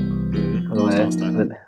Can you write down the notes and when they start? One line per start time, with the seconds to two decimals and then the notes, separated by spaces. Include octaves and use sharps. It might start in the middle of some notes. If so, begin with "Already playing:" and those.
Already playing: C2 C3 E3 G3 B3
0.11 C2
0.33 C3 E3 G3 B3
0.55 F3
0.75 A#3 D#4
0.98 F3
1.18 A#3 D#4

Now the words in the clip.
Mm, någonstans där.